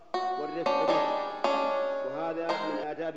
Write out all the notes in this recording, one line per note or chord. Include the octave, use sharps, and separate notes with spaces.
F#4
C#4 D4 C5 F#5
G3 D4 D#4 G#4
G#3 C#4 D4
G#3 A#4 C5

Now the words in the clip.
والرفق به وهذا من آداب